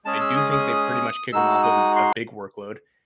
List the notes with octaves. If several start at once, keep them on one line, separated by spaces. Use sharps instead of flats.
G#3 C#4 G#4 A5
E6
D#6
D#6
G#3 D#4 F#4 E6
D#6
C6